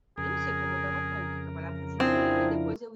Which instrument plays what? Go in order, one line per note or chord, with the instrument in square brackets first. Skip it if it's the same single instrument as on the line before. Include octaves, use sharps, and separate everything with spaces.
[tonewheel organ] F2 C#3 A#4 [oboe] G#4
[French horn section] F3 D4 E4 [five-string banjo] C4 [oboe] G#4